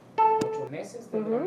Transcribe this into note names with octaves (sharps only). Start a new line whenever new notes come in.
A4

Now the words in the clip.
ocho meses, Ujú.